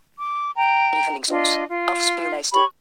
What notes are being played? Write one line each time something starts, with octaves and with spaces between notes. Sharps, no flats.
D6
G5 A#5
D4 F4 D#5
F4
G4 C#5 B5 C#6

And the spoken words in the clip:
Afspeellijsten.